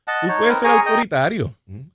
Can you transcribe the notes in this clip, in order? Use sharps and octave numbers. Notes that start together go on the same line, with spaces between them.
D#5 F#5 A5
D#4 C#5
C4 A#4 B4
G#4 G#5 A#5 C#6
D#5 G5 A#5 D#6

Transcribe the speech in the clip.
tú puedes ser autoritario,